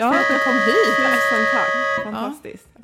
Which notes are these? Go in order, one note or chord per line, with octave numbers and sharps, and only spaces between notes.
C#5 D#5 B5